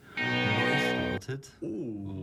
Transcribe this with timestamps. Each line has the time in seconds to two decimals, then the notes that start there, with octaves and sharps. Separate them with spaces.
0.18 B1 B2 B3 D#4 G5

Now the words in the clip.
neu startet, oh.